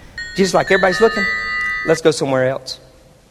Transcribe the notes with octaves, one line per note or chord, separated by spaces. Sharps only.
F#6 A#6
F#6 A#6
G6 A6
D#6 A#6
G6 B6
D#6
G6